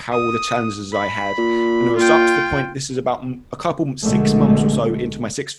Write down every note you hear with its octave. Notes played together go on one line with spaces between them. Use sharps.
D#6
B5
A#2
F4 G5
A#1 B2 D3 G#3 A3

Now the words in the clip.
how all the challenges I had, and it was up to the point. This is about a couple six months or so into my sixth